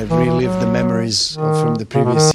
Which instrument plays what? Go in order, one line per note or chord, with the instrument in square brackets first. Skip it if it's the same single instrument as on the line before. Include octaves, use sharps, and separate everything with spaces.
[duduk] E3
E3
F#3
D#3
C#3
B2
D#3